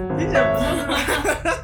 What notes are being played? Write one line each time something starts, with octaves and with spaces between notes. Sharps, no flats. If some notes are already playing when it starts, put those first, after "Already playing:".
Already playing: F#3
G#1
C#5 E5